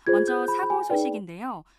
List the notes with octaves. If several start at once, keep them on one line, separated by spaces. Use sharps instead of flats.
F4 G#4 C5 G#6
G6
B5
B5
G#5
D#4 G#4 B4 D5 G5